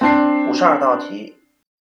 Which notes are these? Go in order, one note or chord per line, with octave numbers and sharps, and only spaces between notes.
C4 D4 C7